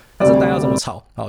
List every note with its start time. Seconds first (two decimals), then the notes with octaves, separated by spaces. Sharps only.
0.20 D2 C3 G3 C4 D5
0.61 C3 G3